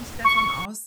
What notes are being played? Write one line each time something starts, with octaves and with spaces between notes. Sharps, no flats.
C#6